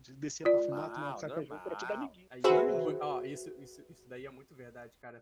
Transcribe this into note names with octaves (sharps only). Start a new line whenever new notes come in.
F4 D5
F#4 G#4 B4 C5 E5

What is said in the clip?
Descia pra Normal, fumar, tomar um junto, era tudo amiguinho. Aí, ó, isso, isso, isso daí é muito verdade, cara.